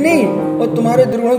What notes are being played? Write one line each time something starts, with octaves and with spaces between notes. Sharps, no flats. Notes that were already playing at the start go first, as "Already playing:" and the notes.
Already playing: F#3 G#3
F3 G3
D#3 F3
D#3 F3
D3 E3
C3